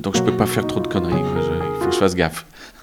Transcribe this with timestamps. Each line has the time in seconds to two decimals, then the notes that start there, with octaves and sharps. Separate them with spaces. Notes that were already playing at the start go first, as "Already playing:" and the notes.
0.14 B2 F#3 A#3 F#4
0.38 F#4
0.63 D#4
0.79 F4
0.96 F4
1.11 F2 C#3 F#3 B3 G#4
1.36 A#4
1.61 G#4
1.81 F4
1.84 F#4